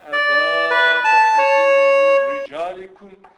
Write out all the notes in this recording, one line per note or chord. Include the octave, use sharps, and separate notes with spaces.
D5
B4
A5
C#5